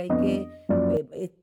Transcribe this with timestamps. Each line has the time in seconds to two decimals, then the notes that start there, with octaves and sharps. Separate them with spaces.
0.09 F2 F3 B3 D4 D#5
0.69 F#2 F3 A#3 D5